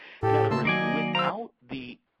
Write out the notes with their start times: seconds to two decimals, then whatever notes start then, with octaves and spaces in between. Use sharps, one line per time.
0.23 A2 G4 A4
0.51 C#3 A3 A#3 A5 C6 E6
0.65 D#3 F#3 A#3 D5 D#5 G#5
1.15 C5 F5 A#5 E6